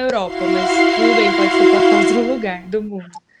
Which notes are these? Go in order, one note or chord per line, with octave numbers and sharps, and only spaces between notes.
E4 F#4 F5 C6 C7